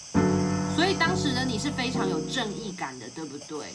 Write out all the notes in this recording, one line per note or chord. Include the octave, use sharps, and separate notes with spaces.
G1 F#2 D3 F#3
G1 F#2 D3 F#3
D#3 F#3 A#3 C#4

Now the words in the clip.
所以当时的你是非常有正义感的，对不对？